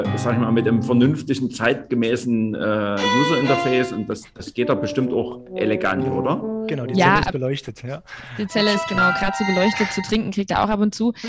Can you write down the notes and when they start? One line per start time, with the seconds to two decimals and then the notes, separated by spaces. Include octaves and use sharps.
0.05 G#2 C3
2.97 B4
3.45 F4
4.61 D4
4.96 B2
5.49 F#3
5.93 C3
6.41 A3
6.83 C3
8.50 E5 B5
8.98 G5 F6
9.33 A#5 C7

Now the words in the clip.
äh, sag ich mal, mit einem vernünftigen, zeitgemäßen äh, User-Interface und das, das geht doch bestimmt auch elegant, genau. oder? Genau, die ja, Zelle ist beleuchtet, ja. Die Zelle ist genau gerade so beleuchtet, zu trinken kriegt er auch ab und zu,